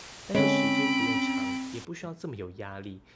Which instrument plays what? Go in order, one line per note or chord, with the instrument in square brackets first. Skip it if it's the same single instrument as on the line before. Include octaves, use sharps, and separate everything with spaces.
[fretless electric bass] D3 G#3 [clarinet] C4 [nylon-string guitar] C#4 [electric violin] B5 D7